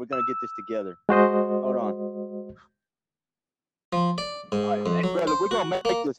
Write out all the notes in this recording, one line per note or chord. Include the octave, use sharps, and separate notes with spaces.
E6
G#3 F#4 C5 D#5
F3
D5
G#2
F2
F#3
C5
F#4
A#3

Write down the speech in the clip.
we're gonna get this together. Hold on. All right, man, brother, we're gonna make this